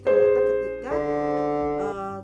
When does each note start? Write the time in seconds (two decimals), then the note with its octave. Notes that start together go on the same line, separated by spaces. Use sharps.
0.07 G#4 C5
0.91 D3